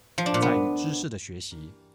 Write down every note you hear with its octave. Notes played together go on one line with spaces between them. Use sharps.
F3
D4
A#2
B3